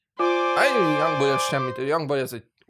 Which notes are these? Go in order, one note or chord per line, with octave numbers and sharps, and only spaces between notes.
F4 C5 D5 G#5 D6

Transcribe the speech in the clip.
Á, Youngboy az semmit, Youngboy az egy